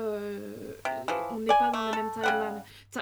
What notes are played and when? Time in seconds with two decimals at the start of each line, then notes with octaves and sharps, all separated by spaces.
0.85 C3
1.08 E3 F3
1.49 D5 G#5
1.74 A3
1.93 A4
2.23 C#3 G3 F#5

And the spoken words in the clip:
euh, euh, on n'est pas dans la même timeline.